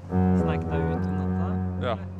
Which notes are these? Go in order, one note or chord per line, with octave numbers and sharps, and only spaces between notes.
F#2
E2
E2
F#2